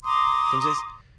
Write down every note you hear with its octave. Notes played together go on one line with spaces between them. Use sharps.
A#5 C6 D6 D#6